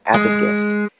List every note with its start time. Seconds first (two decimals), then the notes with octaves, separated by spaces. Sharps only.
0.14 G#3